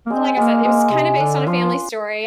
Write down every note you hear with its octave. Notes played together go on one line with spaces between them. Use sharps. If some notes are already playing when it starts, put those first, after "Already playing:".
A#3
G#3 C4
G#3 A#3
G#3 A#3
C3 G#3
D3 D4
F3 F4